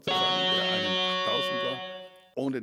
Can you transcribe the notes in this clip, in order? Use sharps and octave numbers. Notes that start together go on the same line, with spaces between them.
C#5 F#5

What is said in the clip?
zusammen, der einen 8000er ohne